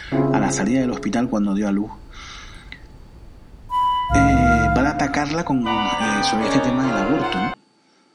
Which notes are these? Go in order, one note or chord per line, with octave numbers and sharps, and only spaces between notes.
C#3 C4 E4 F4 G#4
B5
C2 A2 D#3 F5
B3 D5 F#5 A#5 B5
C#3 B3 C4 G5
C#3 C#4 D4 A#4 D5 D#5
D#3 F#3 G#3 F4
C5 F#5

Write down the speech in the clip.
a la salida del hospital cuando dio a luz. Eh, para atacarla con, eh, sobre este tema del aborto, ¿no?